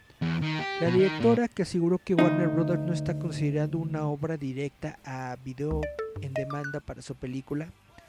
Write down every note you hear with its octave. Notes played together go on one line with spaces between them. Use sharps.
E2
D#3
G4
B2
D#3
A#2
D2 D#4
C#2
D5
A4
G2
D#5
D6
F#6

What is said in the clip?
La directora, que aseguró que Warner Brothers no está considerando una obra directa a video en demanda para su película,